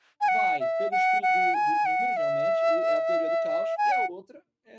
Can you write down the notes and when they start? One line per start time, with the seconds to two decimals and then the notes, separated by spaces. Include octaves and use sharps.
0.21 G#5
0.28 F#5
0.60 E5
0.91 F#5
1.22 F#5
1.54 G#5
1.85 F#5
2.17 E5
3.77 G#5
3.92 F#5